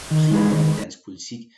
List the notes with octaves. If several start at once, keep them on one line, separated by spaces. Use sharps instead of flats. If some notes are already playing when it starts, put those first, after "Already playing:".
D#3
G#3 D#4 G#4 B4
D#3